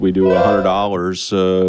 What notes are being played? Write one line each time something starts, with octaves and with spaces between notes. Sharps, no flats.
B4 C5 D5 E5 F5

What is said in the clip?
we do $100